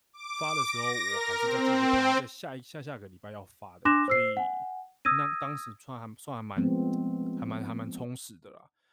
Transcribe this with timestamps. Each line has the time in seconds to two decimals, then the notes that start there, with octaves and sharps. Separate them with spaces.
0.13 D6
0.67 A#6
1.08 A#4
1.43 C4
3.85 D4 C6 D6 F#6 A#6 E7
4.08 C5 E6 C7
4.37 F#5 G#5
5.05 D#6 E6 G#6 A#6 D#7
6.57 F3 G#3 A3 B3 C4